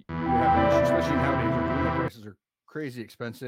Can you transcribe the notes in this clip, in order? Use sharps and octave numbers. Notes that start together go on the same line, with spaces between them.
E2
G5
C3 E3 G5
D5
E2 E5
C3 E3
E2
C3 E3